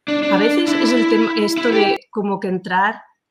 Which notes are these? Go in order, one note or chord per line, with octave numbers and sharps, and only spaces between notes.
D4
D4
E4
E4
G4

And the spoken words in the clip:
A veces es el tema, esto de como que entrar